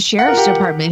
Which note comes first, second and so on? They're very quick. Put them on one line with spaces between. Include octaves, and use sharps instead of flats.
F#5 F5 A#4 F4 G4